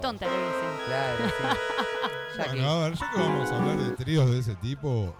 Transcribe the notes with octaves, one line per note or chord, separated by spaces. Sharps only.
A2 C4 A#4 C5 D#5 E5
B4 G#6
A#5 B5 C#6 E6 F#6 A6
G3 C#4 F#4 G#4 C#5
C4 D#4 B4 F5 G#5
F#5
G3 B3 C#4 D4 F#4
G#4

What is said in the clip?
Tonta le dicen. Claro, sí. Ya Bueno, que- a ver, ya que vamos a hablar de tríos de ese tipo,